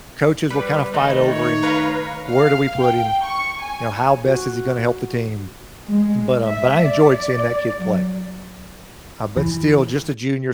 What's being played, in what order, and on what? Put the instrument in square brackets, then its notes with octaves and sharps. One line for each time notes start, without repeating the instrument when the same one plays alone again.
[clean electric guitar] G3 [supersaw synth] B4
[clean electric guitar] D#3 A3 D#4
[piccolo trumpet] C#5
[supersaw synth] B4 F5 A#5
[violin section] F5
G5
C#6
G#5
[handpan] F#4
[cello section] G#3
E5
D5
F#3
[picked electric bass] E3